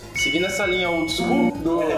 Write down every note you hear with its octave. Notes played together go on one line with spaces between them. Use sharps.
C#7 F#7
F3 A#3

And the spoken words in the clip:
Seguindo essa linha old school do,